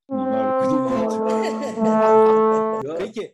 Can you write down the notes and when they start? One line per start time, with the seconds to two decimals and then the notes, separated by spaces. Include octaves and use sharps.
0.11 C4
0.94 A3
1.78 A3